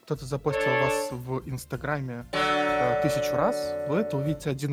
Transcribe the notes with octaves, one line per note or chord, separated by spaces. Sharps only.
D4 A4 C#5
D3 F#3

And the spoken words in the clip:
кто-то запостил вас в Инстаграме тысячу раз, вы это увидите один